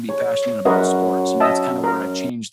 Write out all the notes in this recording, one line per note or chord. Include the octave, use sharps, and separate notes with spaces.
C#5
F#2 A#4 B4 D#5 F#5 C#6
D#5 E5 A5
A#4